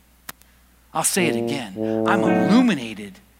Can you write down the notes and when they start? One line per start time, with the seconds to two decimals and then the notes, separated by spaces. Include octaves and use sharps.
1.18 A#2
1.76 A2
2.25 F#3 D#4 F#4